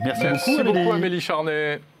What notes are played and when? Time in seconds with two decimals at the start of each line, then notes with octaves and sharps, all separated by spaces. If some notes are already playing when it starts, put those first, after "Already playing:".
Already playing: F5
0.21 C5 D7
0.35 D#7
0.48 C5 E7
0.76 F5